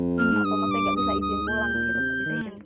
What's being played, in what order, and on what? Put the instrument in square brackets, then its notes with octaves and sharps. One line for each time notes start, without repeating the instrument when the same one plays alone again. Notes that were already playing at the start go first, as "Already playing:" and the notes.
Already playing: [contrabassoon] F2
[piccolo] F6
[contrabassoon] G#2
[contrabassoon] G2 [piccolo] D#6
[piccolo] D6
D#6
D#6
[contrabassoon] G#2
[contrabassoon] A#2 [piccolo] G6
[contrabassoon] A#2
A#2
C3
D#3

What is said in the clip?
Mhm. apa maksudnya nggak bisa izin pulang gitu nggak bisa izin Hmm.